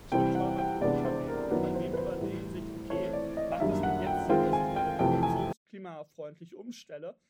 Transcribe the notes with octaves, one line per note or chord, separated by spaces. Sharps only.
C3 E3 G3 C4 G5
F#5
G5
C3 E3 G#3 B3 D4 D5
C5
A#4
F#2 D#3 F#3 B3 E4 B4
C5
B4
C5
A2 E3 G3
E3 A3 C4 E4 C#5
D5
D#5
F5
F#2 D#3 G3 A#3 D4 E5
F#5
G5
D#3 G#3 C4 F4 G5
G#5
G5
F2 C3 E3 A3 G5
G#5